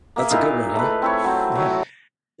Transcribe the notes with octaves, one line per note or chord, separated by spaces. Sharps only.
A#3 G#4 E5
A#2 D#4 E4 F5
A3 B4
C4 E4 C#5
F#3 C4
F#3 C#5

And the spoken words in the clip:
that's a good one, huh? Yeah,